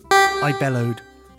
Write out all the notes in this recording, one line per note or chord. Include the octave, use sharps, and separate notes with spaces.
G4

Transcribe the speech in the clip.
I bellowed,